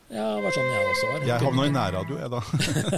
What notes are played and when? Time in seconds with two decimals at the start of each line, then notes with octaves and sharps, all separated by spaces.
0.39 C5
1.21 E3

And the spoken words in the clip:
Ja, det var sånn jeg også var. Jeg havna i nærradio, jeg da.